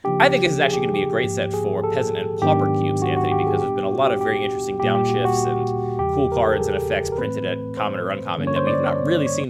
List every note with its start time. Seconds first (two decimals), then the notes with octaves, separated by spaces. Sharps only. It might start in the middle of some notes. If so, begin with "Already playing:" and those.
0.04 C#3 F3 A#3 D4 G4
0.64 G#4
0.74 G4
0.94 G4
1.24 G#2 F3 A#3
1.54 G#4
1.84 A4
2.42 G#2 D#3 F#3 B3 D4 G4
3.02 F#4
3.17 F#4
3.32 G4
3.47 G#4
3.61 A#2 G3 B3 D4 G4
3.76 G4
3.91 F#4
4.06 G4
4.21 G4
4.80 A#2 G3 A#3 G4
4.95 G4
5.10 F#4
5.25 F#4
5.99 E2 C#3 F3 G#3 G4
6.32 A#4
6.46 A4
6.59 G#4
7.12 A#4
7.18 A2 E3 A3 C4 B4
7.77 C5
8.37 G2 D3 G3 A#3 C#4
8.47 C#5
8.56 C5
8.67 D5
9.27 C#5